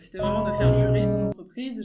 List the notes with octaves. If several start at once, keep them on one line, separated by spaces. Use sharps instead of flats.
F1 G#3 D#5 B5
B1 C3 C#4 G#4 D#5
G3